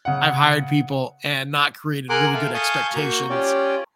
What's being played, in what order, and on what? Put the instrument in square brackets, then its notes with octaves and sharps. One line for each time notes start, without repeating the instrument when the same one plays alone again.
[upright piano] C#3 F#5
[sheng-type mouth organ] G#4 A#4 F#5 C6 D6
A4 E5 F5
F5 G#5 A5 C#6 D#6 G6
A#3 F#4 C#6 G6
C#4 F4 G4 D5